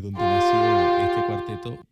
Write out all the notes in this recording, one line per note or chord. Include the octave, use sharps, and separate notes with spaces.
F4 G4